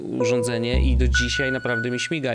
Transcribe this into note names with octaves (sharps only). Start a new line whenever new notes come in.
B4
C2
F#6